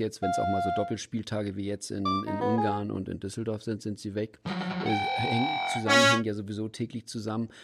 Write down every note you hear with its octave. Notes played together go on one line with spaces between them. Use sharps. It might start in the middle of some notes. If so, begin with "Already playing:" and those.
F5
D6
D#4
B3
G#4
F3 F#3
F#5 G5
C#4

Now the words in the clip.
Jetzt, wenn es auch mal so Doppelspieltage wie jetzt in, in Ungarn und in Düsseldorf sind, sind sie weg. Äh, hängen zusammen, hängen ja sowieso täglich zusammen.